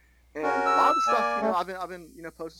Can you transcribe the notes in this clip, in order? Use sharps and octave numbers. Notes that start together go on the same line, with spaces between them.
C#4 F#4 A#4
E6
A#3 D5 G#5
A3 C#4